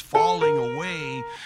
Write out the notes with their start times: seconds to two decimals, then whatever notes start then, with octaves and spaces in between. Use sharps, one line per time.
0.15 A4
0.41 A#4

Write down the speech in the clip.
falling away,